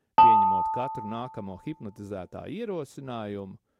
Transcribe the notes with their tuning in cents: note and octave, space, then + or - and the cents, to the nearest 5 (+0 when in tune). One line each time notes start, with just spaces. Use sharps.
A5 +5 D#6 +0